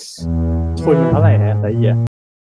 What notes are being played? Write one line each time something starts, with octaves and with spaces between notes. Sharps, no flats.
E2
E3
G#2
A#2